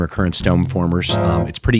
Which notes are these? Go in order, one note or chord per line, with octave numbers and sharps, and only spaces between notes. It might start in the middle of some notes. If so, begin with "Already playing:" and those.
D3 A3
F2 C3
E2 G#2 F3